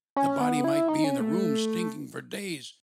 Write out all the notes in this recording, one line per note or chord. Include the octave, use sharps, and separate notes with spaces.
C#4
B3
E4
D#4
C#4
A3